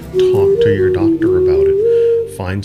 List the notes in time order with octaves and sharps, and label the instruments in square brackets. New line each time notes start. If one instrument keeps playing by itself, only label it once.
[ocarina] F#4
G4
A#4
F#4
E4
E4
F#4
G4
A#4